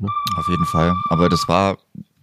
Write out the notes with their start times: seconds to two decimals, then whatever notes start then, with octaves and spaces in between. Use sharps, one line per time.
0.08 D6